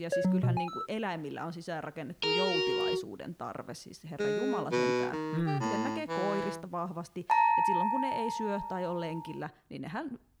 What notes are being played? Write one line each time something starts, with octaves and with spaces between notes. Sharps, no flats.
C#5
F#3
B2
G#5
E6
G#4 A#4
F#4
G#3
B2
D#3
G4
A2
E3
A5 A#5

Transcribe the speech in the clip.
Ja siis kyllähän niin kuin eläimillä on sisäänrakennettu joutilaisuuden tarve, siis Herra Jumala sentää. Mm. Sen näkee koirista vahvasti, että silloin kun ne ei syö tai ole lenkillä, niin nehän